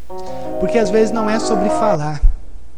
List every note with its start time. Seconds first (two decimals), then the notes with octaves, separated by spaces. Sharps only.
0.10 F#3
0.27 C3
0.45 D#3
0.63 C3
0.80 F#3
0.98 C3
1.16 C3 A4
1.25 G#4
1.33 D#3 G4
1.42 F#4
1.51 D#3 F4
1.69 C3 D#4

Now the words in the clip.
Porque às vezes não é sobre falar,